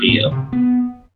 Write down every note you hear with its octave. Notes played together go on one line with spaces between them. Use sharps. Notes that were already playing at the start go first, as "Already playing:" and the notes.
A2
D3
C3
B3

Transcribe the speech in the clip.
feel?